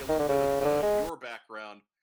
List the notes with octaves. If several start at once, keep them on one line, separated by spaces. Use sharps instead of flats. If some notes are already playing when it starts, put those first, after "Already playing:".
D#3
D3
C#3
C#3
D3
G#3